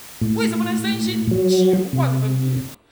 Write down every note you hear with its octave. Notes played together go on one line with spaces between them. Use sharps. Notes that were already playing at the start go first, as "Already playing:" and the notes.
A2
F#3
C3